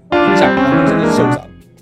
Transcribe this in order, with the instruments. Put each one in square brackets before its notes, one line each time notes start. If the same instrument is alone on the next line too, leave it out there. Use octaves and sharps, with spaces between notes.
[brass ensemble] D4 [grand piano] F4
[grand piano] G3
C4
[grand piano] C4 [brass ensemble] C#4
[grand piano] E3
G#3
[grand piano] A#3 [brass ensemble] D4
[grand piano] B2